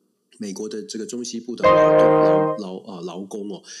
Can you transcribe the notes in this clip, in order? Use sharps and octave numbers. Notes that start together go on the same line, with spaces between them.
D#3 C5 D#5 C6